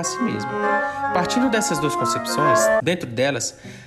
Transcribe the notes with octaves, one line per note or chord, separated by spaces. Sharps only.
F#4 C5
G#3
C#4
G#3
C#4 D5
C#4
C#4
C#5
G#3
C#4 D#5
A#3 F5
C#4 F5
F4 F5
F4 F5
A#3 E5
A#3 D#5
F4 C5
A3 C#5
A3 D5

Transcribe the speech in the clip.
a si mesmo. Partindo dessas duas concepções, dentro delas,